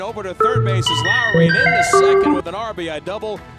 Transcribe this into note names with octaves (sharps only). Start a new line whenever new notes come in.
A4
A#2
B5
A#6
E3
G6
F5
G4
D4